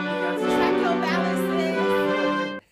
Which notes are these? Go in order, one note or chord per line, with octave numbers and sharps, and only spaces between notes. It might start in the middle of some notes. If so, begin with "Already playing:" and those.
Already playing: F#3 D4 B4
F#3 B3 D4 A4
G4
F#3 C4
G4
G3 D4 B4
C5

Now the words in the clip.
We got some. Track your ballot, sis. You over there.